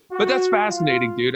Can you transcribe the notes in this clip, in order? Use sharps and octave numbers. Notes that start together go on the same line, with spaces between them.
F#4
F4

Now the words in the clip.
But that's fascinating, dude.